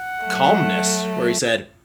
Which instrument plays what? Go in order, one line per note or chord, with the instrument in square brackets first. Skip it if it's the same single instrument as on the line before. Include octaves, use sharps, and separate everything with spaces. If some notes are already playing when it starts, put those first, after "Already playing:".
Already playing: [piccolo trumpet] F#5
[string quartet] F#3 A3